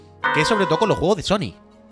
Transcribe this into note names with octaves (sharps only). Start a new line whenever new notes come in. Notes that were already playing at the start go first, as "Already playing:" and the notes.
D3 B3 B4 C5 A#5 F#6 A#6